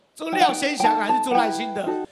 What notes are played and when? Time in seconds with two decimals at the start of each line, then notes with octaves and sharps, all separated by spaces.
0.32 D#4 G4 B4 G5
0.41 F#5
0.49 G5
0.80 G5
0.84 D#4 A4 A5
1.09 A5
1.31 F#5
1.35 E4 B4 G5
1.86 D#4 F#4 A4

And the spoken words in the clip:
住廖先祥还是住赖清德？